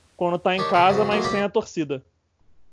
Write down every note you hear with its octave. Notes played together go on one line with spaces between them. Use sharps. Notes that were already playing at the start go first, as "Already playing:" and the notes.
D#3 D4 G4 C#5
C#3 G#4 B4
F2 G#2 C#3 F#3
A2 F#3 G#3 A#3
C#2 G3 G4 G5 B5